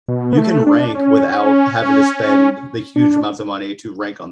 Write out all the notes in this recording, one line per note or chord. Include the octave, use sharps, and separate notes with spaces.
B2
B3
A3
D4
C#4
D4